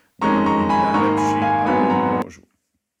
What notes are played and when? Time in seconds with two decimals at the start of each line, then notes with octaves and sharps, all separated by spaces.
0.22 F2 D#3 G#3 C#4 A#5 C#6
0.46 A#5 C#6
0.69 G#5 B5
0.94 G#2 D#3 A#3 A#5 C#6
1.17 G#5 B5
1.42 F5 G#5
1.66 G#1 G#2 F#3 B3 G#5 B5
1.90 F#5 A#5